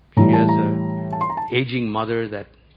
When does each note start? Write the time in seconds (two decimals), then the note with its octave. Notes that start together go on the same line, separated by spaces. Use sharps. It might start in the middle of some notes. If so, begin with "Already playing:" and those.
0.17 A2 E3 G3 A#5
0.33 A5
0.49 A#5
1.13 A5
1.21 C6
1.30 A#5
1.37 A5